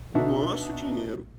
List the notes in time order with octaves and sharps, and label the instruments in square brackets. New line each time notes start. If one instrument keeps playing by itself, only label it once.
[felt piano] B2 D4 D#4 F#4 E5